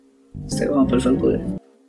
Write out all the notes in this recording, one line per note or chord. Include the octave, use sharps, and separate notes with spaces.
G1
D3 G#3 C4
C2 C#3 F3 F#3
F#1 E3 F#3
A#1 A2 E3
F#3 D4